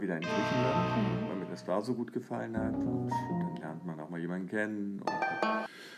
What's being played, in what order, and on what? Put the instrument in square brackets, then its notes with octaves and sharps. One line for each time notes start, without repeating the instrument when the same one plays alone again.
[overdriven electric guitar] B1 C5 [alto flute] A3 [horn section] D#5
[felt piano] C2
C#4
B2
A#5
F3
[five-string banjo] A5
G5
A3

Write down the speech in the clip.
wieder in Griechenland, mhm. weil mir das da so gut gefallen hat. Und dann lernt man auch mal jemanden kennen und hat